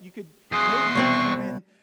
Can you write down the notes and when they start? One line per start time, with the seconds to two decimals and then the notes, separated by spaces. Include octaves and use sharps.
0.52 E2 F#4 G#4 C6 C7
0.95 C2 B2 C4 C#6